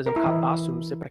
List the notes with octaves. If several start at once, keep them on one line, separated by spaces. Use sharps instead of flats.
A#4
E4
E3